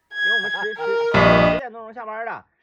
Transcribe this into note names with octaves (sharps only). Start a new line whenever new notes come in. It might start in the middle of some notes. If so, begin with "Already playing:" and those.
G#6
A#4
A#1 G2 D#5